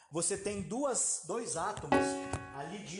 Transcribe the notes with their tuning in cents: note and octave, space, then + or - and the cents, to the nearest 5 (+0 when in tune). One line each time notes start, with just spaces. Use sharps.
C#4 +0 F#4 +25